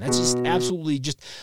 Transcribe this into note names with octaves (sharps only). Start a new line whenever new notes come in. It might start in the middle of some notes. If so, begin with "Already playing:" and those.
B2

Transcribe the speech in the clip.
That's just absolutely just